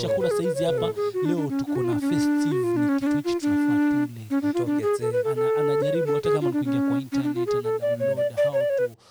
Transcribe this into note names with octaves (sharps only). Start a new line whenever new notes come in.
C#5
B4
G#4
B4
C#5
B4
A4
G#4
F#4
D4
D4
C#4
D4
F#4
F4
D4
C#4
D4
F#4
F4
D4
C#4
C#4
D4
F4
D4
C#4
D4
F4
D4
G#4
A4
B4
A4
A4
C#5
B4
A4
G#4
F4
D4
C#4
C#4
D4
F4
G#4
A4
D5
C#5
D5
D5
C#5
D5
C#5
B4